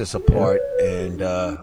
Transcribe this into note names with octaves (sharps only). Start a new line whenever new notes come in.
F#4
A4
A4
B4
C#5
B4
A4
F#4
D4